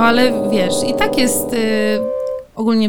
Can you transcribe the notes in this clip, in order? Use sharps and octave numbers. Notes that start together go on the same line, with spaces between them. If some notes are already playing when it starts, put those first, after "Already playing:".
Already playing: C3 D#3 G#3 B3 D4
B4 C#5
C5 D5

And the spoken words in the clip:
ale wiesz, i tak jest y, ogólnie